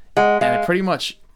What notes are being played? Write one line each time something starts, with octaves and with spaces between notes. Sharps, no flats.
G#3 F#5
G#3 F5